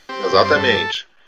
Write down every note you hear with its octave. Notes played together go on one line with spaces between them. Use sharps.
C4 G4
G2 D5
C5
G2 A4